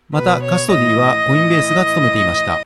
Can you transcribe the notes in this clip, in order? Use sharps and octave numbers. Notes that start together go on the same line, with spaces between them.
B2 B4
C#5
A2 E3 D#5
A2 E3
A2 E3